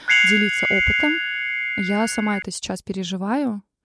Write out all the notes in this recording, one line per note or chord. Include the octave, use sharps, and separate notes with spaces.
F#6 G#6 C7 C#7 F7 F#7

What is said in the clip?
делиться опытом. Я сама это сейчас переживаю.